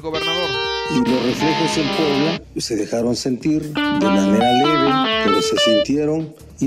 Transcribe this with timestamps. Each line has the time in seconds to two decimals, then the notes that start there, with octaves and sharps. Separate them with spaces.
0.15 G4
0.54 A#4
1.07 D#2 C3
1.40 G#3 F4 A5
1.85 G3
3.77 D4
4.02 G3
4.41 F#5
4.64 E4
4.87 C4
5.04 A3
5.28 A4
5.57 D5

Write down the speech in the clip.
gobernador. Y los reflejos en Puebla se dejaron sentir de manera leve, pero se sintieron y